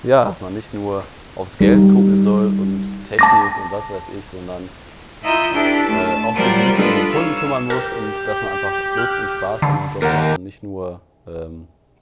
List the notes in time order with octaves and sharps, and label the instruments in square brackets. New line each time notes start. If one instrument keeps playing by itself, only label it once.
[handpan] G3 D#4
[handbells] A5 D6 A#6
[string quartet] E4 F4 D#5 A#5 E6 G6
D4 E4 G4 A4 B4
A3 A5
F#3 G3 F4 A#4 C5 D5
G3 D4 F4 A4 B4 D#5
D#4 C#5 F5 E6
[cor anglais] G4 [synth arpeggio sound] A#4
[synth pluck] G5 F6 F#6
[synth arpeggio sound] D3
[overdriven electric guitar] D#2 [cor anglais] G4 [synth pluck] A#4 F#5